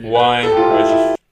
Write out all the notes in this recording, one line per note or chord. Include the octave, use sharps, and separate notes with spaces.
B4
A4
G4
F4
E4
E4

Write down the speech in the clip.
je- Ouais, Ouais. ouais, je-